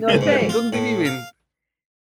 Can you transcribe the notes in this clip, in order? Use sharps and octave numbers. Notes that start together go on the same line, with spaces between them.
C#2
G#2
F4
A2
F5